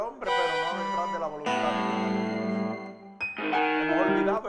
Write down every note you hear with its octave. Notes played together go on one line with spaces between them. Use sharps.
B4 F#5 G5 B5
G3 B5
A2 G3 B3 C7
D#7
G#2 D#3
D#3 F#5 G#5
E4
G3